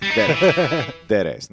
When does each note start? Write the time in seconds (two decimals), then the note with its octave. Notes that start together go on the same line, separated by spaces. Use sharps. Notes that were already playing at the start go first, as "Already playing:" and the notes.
0.02 G3
0.10 D#4
0.18 B3
0.26 B2
0.34 E3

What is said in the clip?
Derēs. derēs.